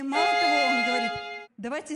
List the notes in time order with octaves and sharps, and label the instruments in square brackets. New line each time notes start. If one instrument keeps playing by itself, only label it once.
[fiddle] G#4 F5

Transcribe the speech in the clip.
мало того, он говорит, давайте